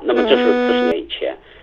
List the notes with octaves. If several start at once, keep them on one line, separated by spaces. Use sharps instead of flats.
B3
A3
B3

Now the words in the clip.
那么这是四十年以前。